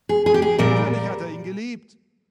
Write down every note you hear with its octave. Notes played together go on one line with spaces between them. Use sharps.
G#4
G#4
G4
G#4
A#2 G3 A#4